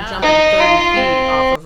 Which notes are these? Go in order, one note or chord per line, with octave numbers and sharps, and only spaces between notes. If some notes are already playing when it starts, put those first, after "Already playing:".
D#4
F4
C4